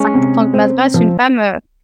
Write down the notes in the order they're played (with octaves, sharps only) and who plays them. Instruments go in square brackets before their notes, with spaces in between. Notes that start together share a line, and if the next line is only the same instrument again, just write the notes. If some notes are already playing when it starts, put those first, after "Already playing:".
Already playing: [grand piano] G#3 [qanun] C#4
[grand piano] C3
C4
F3